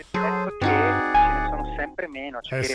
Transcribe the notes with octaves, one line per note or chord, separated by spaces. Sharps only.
F#3 G#4 A4 C5
G2 C4 D#4 F#4 G#4 D5 F#5
D1 G#5